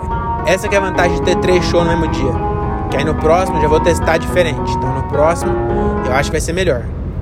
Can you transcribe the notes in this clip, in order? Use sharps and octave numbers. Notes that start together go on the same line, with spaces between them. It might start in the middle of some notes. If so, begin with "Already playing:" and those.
Already playing: F#3
A#3
F#4
D#4
C#3
G#3
E3
D#4
E3
G#3
D#3
B3
D#3
F#3
E4
B3
B2
F#3
F#4
C#4
A#2
G#3
E4